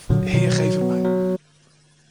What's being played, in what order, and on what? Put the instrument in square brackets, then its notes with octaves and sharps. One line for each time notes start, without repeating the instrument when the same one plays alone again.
[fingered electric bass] A#2 D3 [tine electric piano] F#3
[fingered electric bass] B2 D#3 [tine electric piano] F#3
[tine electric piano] F#3
B3
F#3